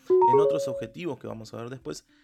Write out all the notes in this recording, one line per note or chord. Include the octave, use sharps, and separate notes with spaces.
F#4
A#5
G#4
C#5